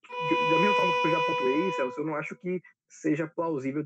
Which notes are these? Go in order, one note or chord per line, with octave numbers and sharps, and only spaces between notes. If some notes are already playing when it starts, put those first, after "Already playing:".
B4